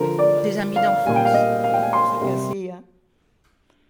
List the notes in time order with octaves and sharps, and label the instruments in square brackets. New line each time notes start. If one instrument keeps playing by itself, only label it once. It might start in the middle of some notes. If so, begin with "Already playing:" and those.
Already playing: [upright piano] D3 F3 A#4
D5
F5
A#2 G3 G#5
G5
F5
D#5
F5
G5
G#5
C6
C3 G3